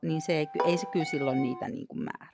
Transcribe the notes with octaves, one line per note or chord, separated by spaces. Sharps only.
G5
B4
F#5
F4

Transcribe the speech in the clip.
niin se ei, ei se kyllä silloin niitä niin kuin määrä.